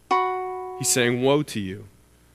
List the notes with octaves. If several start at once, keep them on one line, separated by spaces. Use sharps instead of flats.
F#4 B5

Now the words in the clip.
He's saying, Woe to you.